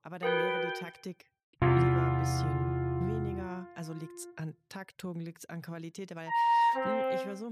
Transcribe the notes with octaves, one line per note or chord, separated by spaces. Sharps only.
F#4 A#4 B4 G5
E2 C3 F4
A#5
C4